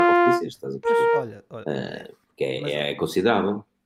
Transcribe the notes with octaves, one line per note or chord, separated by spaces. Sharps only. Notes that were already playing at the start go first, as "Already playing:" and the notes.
Already playing: F4
A#4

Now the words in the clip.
para os PCs, estás a perceber? Pois, olha, olha uh, que é, mas, é considerável.